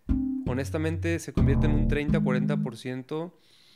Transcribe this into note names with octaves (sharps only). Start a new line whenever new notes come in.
C4 D4
F#2
D1 B2
D#3 G#3